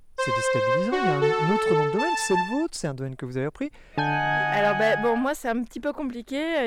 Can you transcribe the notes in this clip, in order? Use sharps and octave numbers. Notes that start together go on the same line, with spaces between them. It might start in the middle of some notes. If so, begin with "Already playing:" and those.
C5
F#4
A4
A5
D3 D#5 F#5 G#5 A5 G6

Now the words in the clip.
C'est déstabilisant. Il y a un autre nom de domaine, c'est le vôtre, c'est un domaine que vous avez repris. Alors ben, bon moi c'est un petit peu compliqué.